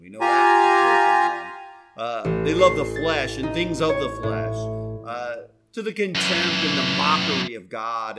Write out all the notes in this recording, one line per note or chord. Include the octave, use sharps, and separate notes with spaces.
F4 G4 G#5 A#5
A1
C7
A6
D#4
C#5
A2
F#2 E3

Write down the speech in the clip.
We know that for sure from Rome. Uh, they love the flesh and things of the flesh, uh, to the contempt and the mockery of God.